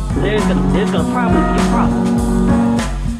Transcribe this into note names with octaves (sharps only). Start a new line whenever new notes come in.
C#3
F#3
C#3
F#3
B2
F#3
F4
B2 D#4
F#3
A#2 C#4
F#3
A#2
F#3
A#2 C#4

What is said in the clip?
there's gonna, there's gonna probably be a problem.